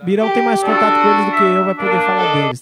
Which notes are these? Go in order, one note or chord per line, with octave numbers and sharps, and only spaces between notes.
G4
D4 F#4 A4
E5
A#3 D4
A4 D#5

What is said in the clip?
Birão tem mais contato com eles do que eu, vai poder falar deles